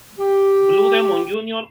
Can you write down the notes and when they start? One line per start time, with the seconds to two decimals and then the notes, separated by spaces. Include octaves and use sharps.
0.19 G4